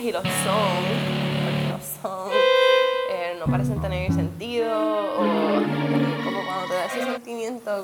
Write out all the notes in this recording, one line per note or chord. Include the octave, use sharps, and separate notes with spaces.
D2 F#3
B4 C5
A#1 C#3 B3
D#2
F#2 E3 C#4
D#4
G#3 D4 D#4 F4 G#4 A4
D3 A#3 C#4 A#4 D5
B5 C#6 A#6
B3 C5 D#5 F5 G5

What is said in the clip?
y lo son, porque lo son, eh, no parecen tener sentido, o eh, como cuando te da ese sentimiento,